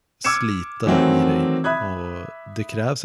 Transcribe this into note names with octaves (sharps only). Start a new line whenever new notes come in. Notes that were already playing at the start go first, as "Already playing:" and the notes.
D6 E6 F6 G#6 C#7 E7
D#3 E3 F#3 A3 C4
E5 B5 D#6 F#6 G#6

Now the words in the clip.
slita i dig. Och det krävs